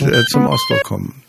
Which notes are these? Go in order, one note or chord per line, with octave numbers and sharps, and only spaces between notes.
C#3
G6
B3
C6
C#5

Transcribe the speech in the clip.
äh, zum Ausdruck kommen.